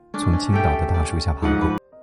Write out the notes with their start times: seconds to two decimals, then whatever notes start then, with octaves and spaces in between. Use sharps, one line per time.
0.14 C#4 D4
0.33 C#4
0.53 G4 A4 E5 G5
0.94 C#4 D5
1.42 G#2 F3 D#5 F#5
1.61 B4